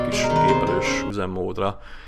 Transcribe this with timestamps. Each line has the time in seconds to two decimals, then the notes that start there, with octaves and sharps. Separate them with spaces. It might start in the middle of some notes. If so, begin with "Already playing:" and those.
Already playing: B2 D5
0.12 G#3
0.23 A#4
0.30 D#3
0.36 B4
0.48 C3 C5
0.67 C4
0.85 C#4 C5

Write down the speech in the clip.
kis gépelős üzemmódra,